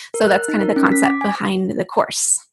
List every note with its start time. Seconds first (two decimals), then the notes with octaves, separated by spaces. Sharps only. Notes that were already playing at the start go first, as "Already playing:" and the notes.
0.14 A#4
0.28 F#6
0.48 D#4
0.61 A#4
0.76 C#4
0.92 B6
1.06 D6
1.21 G#5